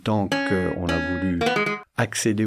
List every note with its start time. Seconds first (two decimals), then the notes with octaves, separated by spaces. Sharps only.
0.32 C#4
0.89 C#4
1.41 A#3
1.46 B3
1.56 G#3
1.66 G#3